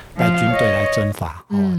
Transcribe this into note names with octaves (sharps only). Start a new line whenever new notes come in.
F3 F5
C#5 D#5